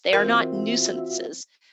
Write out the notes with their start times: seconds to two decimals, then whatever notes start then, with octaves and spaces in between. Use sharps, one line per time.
0.13 E3 C4 F4 F#4 A#4 E5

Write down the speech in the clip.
They are not nuisances